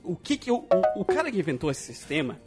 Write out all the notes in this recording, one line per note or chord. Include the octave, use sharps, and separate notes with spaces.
C#5 E5
D#5 F#5
F#4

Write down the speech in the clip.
O que que o, o, o cara que inventou esse sistema...